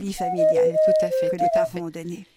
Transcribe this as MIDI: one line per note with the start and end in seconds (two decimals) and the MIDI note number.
0.19 0.34 78
0.37 0.51 75
0.54 0.72 71
0.73 1.06 75
1.10 1.31 72
1.39 1.51 77
1.51 1.64 76